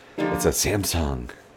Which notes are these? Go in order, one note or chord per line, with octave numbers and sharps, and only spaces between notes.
D3 D#3 F3 G3 A#3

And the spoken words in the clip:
It's a Samsung